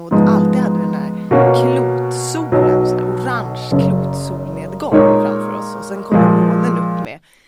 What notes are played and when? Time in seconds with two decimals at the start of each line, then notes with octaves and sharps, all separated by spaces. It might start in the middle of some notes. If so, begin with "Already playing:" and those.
0.11 G#2 F3 G#3 B3
1.31 B2 A#3 C#4 F#4
2.52 B1 B2 F#3
3.71 F#1 F#2 C#3
4.92 A#2 G#3 D#4 A#4 C#5
6.12 A#2 F3 G#3